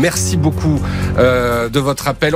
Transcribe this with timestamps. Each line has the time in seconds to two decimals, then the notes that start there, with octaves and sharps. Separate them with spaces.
0.12 F#2
0.74 F#1